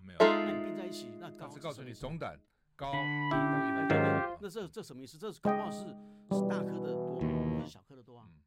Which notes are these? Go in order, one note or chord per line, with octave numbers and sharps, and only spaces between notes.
G#3 D#4 F4 A4 E5
D3 B5
C#4 E4 G4
G#2 D#3 F#3 F4 C5
G#3 D#5 G5
B2 E3 G3
D#2